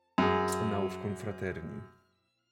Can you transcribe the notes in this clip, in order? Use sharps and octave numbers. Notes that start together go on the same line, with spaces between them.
F#2 G#4